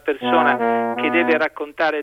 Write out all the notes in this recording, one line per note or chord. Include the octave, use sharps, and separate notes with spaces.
B2 B3
A#2 A#3
B2 B3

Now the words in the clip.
persona che deve raccontare